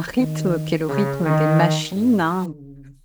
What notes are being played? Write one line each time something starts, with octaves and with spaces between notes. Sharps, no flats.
D#3
C#3
D#3
G#2